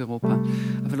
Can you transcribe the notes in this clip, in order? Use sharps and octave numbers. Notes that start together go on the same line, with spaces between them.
C3 G3 A3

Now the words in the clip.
אירופה. אבל